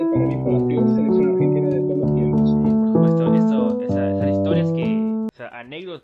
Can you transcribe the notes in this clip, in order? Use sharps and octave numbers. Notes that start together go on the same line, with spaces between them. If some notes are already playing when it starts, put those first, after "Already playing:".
Already playing: E4
C2
B2
A3
F#3
D3
F#3
D2
A3
A3
E3
A3
B3
G2
G2
E3
A3